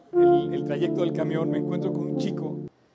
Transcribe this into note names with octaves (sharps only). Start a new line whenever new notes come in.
D2 D3 F3 F4
E4
D4
D4
C4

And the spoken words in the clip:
el, trayecto del camión me encuentro con un chico,